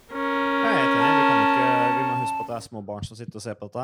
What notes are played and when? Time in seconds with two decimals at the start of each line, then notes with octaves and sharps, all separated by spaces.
0.13 C#4 A#4
0.99 A5